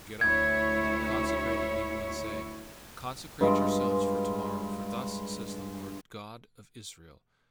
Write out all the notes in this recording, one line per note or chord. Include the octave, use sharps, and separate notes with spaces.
D2 E4 C#5 G#6
G2 G#3 F4 D6